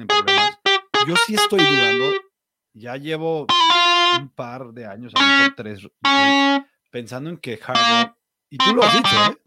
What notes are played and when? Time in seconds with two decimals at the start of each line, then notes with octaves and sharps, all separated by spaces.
0.10 G#4
0.28 G4
0.38 G#4
0.66 G4
0.95 G#4
1.15 A#4
1.37 G#4
1.59 G4
3.50 F4
3.60 E4
3.70 F4
5.16 C4
5.20 C#4
6.05 C#4
7.75 A#3
8.60 C4
8.82 G#3
8.88 A#3
9.05 G3
9.17 G#3